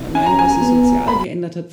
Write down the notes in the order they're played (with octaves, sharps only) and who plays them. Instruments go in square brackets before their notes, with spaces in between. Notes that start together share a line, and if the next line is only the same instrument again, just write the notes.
[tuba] C#4 [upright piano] G#5
[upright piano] A#5
G#5
[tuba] B3
[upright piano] B5